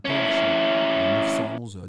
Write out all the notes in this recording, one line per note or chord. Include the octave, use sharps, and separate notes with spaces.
C#4 E4